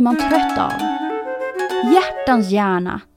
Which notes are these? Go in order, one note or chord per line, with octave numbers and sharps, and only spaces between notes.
D#4
C#4 E5 G#5
G#5
F#5 A5
E5 G#5
G#5
D#4 F#5 A5
C#4
D#4
A4
C5
C5
F#4 G#5
F#4 F#5 A5
G#4
D#5
C#5
A4